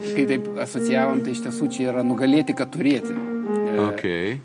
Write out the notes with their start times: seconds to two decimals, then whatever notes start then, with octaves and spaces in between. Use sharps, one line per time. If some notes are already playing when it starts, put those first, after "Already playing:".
Already playing: G#3
0.75 A#3
1.19 A#3
1.64 C4
2.99 A#3
3.44 G#3